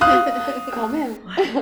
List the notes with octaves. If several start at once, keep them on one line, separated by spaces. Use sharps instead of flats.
F5 D#6 F#6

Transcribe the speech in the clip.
quand même.